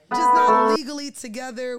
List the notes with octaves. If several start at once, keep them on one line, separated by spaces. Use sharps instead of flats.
B3 B4
A#4
A3 A4